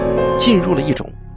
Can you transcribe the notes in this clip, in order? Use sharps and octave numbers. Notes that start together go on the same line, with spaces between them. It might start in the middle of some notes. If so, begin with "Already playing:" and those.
Already playing: E2 B2 F#3 A3 C4 C#5 D5
C5